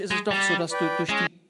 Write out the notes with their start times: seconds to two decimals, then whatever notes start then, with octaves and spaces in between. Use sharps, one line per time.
0.11 G#3
0.30 G3 G4
0.71 B4 D5 G5
1.09 G#3 C#4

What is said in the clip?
ist es doch so, dass du durch die